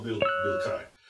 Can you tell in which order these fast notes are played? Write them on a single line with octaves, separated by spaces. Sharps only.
C#5 E6 F#6